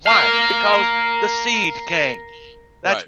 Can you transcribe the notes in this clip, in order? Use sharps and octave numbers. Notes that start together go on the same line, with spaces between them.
A#4 F5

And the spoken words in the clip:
Why? Because the seed came. That's Right.